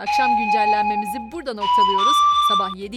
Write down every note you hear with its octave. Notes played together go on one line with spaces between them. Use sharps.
G#5
B5
D6